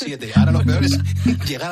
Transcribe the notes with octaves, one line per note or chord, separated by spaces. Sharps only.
F#2 C#3 G#3
A#3
B3
C#4
B3